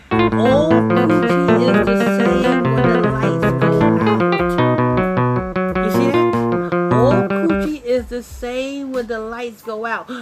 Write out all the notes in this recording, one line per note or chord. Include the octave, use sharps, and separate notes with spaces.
A2 F#4
F4
A2
C4
E3
A2 B3
F3
B3
F3
A#3
F3
A#2 A3
G3
G#3
G3
A#3
G3
A#3
F3 B3
F3 B3
C4
C3
B3
F3 A#3
B3
C3 G#3
E3 G3
C3 G#3
E3 G#3
A2 D4
A2
G#4
F3
G4
F3
B2 D#4
B2
F#3
B2
F#3
F#3
F#3
A#2
A#2 F4
A#2
F3
F3
B2
G3
G3
G3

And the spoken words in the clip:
All coochie is the same when the lights go out. You see that? All coochie is the same when the lights go out.